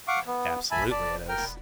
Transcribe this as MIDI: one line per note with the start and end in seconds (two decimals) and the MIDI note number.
0.08 0.19 77
0.08 0.19 78
0.08 0.19 85
0.08 0.19 86
0.27 0.59 59
0.71 0.84 76
0.71 0.84 80
0.71 0.84 81
0.71 0.84 83
0.91 1.15 74
0.91 1.15 81
1.29 1.44 70
1.29 1.44 79
1.29 1.44 89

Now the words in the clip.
Absolutely, it is.